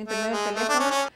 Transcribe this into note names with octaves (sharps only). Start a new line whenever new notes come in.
A3
G#3
A3
D4
C#4
C#4